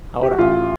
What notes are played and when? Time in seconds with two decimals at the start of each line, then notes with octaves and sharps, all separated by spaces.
0.23 G4
0.31 F#4
0.38 A1 F4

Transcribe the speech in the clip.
Ahora,